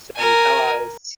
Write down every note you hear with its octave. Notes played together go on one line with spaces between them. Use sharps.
A#4 G#5